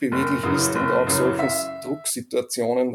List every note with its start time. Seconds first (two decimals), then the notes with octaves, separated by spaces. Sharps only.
0.12 F#1
0.43 F#2 C#3 E3
0.75 F#1
1.07 F#2 C#3 E3
1.39 E5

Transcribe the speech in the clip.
beweglich ist und auch solchen Drucksituationen